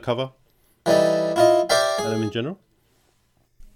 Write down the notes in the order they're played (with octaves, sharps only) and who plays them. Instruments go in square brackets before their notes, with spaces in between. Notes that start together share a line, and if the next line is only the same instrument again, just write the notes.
[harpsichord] E3 G3 D#4 A4
E4 F4 D#5
G4 A#4 C5 D5 E5 G5
G#4